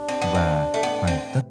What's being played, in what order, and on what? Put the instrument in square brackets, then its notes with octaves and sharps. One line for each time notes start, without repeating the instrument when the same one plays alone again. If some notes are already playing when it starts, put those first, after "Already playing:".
Already playing: [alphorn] D4
[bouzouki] C4
B3
C4
A3
B3
C4